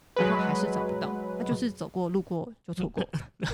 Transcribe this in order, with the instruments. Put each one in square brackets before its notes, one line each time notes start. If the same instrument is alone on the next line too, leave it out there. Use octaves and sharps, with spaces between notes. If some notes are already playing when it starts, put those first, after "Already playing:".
[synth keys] F#3 G#3 B4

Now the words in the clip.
然后还是找不到，他就是走过路过就错过，